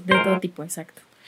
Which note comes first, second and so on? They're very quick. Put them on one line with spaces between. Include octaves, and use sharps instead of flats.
C5 A#4 G#3 F4 F#3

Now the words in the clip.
de todo tipo, exacto.